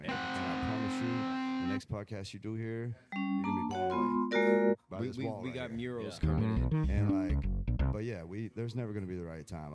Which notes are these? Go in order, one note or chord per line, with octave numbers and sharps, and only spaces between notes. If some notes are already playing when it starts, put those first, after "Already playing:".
C4 F#5
G3 C#4
A#3 D4 A5
F#4 C#5 F#5
G#3 B3 F4 C6
G#3 A#3 F4 F#4 A#4 D5
D#2
A2
B1
D#3
C2
G#2
D4
C#2
F#1
A#1
C2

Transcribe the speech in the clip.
And, Every and I promise you, Yeah. the next podcast you do here, you're gonna be blown away. By we, this we, wall we right got here. murals Yeah. coming in. and like, but yeah, we there's never gonna be the right time.